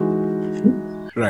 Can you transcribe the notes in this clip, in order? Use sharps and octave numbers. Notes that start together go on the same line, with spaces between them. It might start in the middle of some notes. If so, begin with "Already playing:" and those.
Already playing: E3 G#3 D#4 F#4